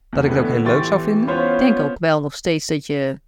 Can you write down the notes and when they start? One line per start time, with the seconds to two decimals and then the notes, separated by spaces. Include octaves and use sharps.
0.13 E2
0.26 A2 D3 B3
0.65 E3 G4 G5 C6 C#6 A6
1.27 B3 C#4 F4 C5 C#5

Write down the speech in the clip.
Dat ik het ook heel leuk zou vinden denk ook wel nog steeds dat je